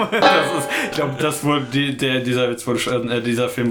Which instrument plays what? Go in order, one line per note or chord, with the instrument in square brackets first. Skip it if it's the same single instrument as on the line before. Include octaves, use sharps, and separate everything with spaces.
[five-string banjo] G3 C#4 A4 G5 G#5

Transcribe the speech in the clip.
das ist, ich glaube, das wurde, die, der, dieser Witz wurde schon, äh, dieser Film